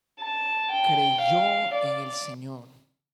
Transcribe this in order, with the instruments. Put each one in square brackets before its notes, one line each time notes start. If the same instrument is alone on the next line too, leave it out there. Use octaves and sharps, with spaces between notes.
[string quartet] A5
G5
F5
D5